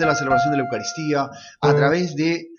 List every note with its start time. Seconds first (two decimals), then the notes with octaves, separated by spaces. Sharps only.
0.03 F5
0.30 F5
1.63 D3